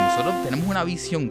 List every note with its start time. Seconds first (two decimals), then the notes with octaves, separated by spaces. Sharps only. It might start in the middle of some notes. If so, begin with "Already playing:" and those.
Already playing: F4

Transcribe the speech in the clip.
Nosotros tenemos una visión.